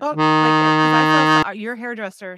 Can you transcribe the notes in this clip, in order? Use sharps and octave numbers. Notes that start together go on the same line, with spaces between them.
D#3